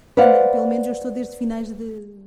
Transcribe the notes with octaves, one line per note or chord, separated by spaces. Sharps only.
B4 C5 D5 F5 F#5